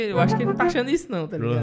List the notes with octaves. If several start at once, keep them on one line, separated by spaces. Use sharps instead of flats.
C#3 F#3 A3 C#4 B4
A4
G4
F4